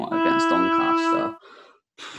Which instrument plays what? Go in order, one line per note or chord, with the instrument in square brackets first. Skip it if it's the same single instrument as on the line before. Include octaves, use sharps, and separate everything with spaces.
[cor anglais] E4